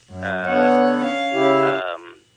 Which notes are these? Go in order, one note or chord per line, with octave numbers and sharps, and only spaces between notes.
F#2
D3 B3 C#5 F#5
C#4 F5
C#3 E4 G4